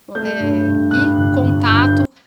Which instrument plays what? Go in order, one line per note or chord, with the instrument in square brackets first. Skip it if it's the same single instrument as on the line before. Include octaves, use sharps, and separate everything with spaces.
[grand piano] A3 G6
G2
G2
G2 F#6
G1
G1
G2 G6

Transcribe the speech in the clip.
é, e contato,